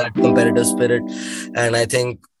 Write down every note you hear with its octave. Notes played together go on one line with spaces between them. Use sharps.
G3 B3 D#4 E4 G4